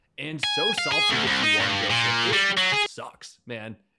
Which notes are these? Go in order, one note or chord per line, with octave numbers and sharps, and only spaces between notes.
G#5
F5
G#4
D2
C2
D#4
G2
A#2
G3
F#3
G#4